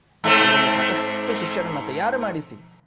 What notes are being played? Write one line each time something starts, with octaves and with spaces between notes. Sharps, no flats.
G#2 A3 C4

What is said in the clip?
ಅವರಿಂದ ಸಾಕಷ್ಟು ಶಿಷ್ಯರನ್ನು ತಯಾರು ಮಾಡಿಸಿ